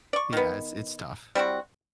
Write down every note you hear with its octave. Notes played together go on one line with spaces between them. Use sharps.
D5 C#6
D#3 B3
G3 C4 E4 F#4